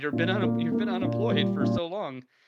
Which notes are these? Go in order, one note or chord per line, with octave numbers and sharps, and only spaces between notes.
A#2
A#3
A#3
A#2
G3
A#2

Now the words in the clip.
You've been un- you've been unemployed for so long.